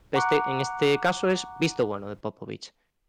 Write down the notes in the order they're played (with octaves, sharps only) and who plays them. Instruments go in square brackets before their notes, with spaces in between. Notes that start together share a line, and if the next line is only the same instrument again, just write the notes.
[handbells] F#5 A#5 C#6 D6 F#6